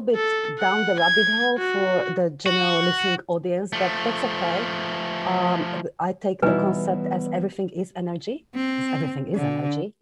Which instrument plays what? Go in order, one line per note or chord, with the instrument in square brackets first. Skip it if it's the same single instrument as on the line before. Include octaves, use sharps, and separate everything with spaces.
[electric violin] A4
F#5
G#6
F#4
[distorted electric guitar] F#4
F3 A3
[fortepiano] B2 D#4 E4 [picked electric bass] E3 G3 [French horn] B3 [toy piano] B4 G#5
[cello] C4
D3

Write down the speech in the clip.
bit down the rabbit hole for the general listening audience, but that's okay. Um, I take the concept as everything is energy. everything is energy.